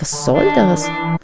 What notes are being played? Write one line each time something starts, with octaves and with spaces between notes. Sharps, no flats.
D3
D#3 D4
D#3
E3 D4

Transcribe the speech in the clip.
Was soll das?